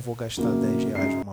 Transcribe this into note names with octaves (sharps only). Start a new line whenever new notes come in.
F#1 F2 C#3 F#3 A#3
F#2 C#3 G#3 C7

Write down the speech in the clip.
vou gastar 10 reais numa